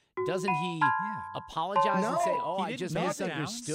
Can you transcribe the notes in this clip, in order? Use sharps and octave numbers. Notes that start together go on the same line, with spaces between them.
F#4
F#5 B5 D#7
A5 B5 C6 F6 G#6
C#5 A5 C6
E5 B5
B5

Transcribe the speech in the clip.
doesn't he yeah. apologize no, and say, "Oh, I just misunderstood"?